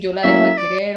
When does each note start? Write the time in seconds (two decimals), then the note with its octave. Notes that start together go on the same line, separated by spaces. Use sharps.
0.23 F#3 A#3 C#4 E4 E5
0.57 D5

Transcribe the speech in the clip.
yo la dejo de querer